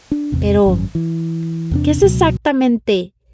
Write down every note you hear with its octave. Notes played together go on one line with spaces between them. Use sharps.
D4
A1 E2 C3
G#1 F#2
E3
E2 C3 D4
C#2 B2 F#3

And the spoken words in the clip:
Pero, ¿qué es exactamente